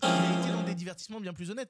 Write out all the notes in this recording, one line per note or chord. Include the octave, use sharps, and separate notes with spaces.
E3 F3 G#3 A#3 C4 C#4